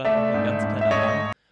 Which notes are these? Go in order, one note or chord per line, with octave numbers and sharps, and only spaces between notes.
A3 D5 E5
G#2
G#2
E5
A3 C#5 D#5